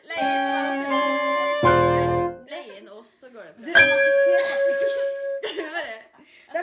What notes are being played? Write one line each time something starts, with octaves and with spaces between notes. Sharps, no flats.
C#4 G5
D5 C6
E1 F4 C5 C6 F#6
C#5 G6 G#6 D7